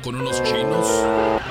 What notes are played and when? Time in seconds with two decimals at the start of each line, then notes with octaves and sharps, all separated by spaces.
0.19 B4
0.29 B2 C5
0.44 A4
0.59 A2
0.73 B4
0.88 A#4
1.02 A4
1.17 G#4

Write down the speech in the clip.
con unos chinos?